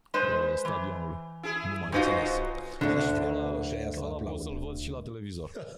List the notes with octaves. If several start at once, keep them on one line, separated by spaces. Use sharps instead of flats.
G#3 B4 C5
E3
E4 G#4
G#2 D#4 F4 F#4 B4 C5
D2 D3